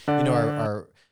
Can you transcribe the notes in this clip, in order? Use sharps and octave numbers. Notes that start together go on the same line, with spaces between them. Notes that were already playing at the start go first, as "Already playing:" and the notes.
D3 D5 F#5